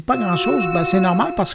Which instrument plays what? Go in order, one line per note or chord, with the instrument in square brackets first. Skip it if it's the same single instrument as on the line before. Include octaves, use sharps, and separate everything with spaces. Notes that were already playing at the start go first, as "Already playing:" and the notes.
[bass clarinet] F4 [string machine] F#4 [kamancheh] E6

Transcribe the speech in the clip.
pas grand-chose, ben c'est normal parce